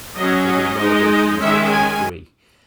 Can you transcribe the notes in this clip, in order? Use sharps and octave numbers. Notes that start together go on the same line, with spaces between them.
F#3 C#4 D#5
D#5
G#3 D#4
D#3 G#3 C#4 E5
G#5